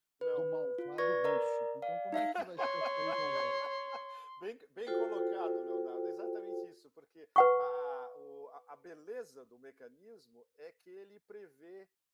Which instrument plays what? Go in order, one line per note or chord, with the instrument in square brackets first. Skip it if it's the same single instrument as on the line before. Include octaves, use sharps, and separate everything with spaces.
[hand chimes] B4
F4
B4 D5 C#6 G#6 A#6
A#4 D5 D#5 A#5
D5 F5
D#4 E5 F5
[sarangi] C#5 [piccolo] C6
[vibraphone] F4 F#4 A4 C5 G5
[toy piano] B4 F#5 C#6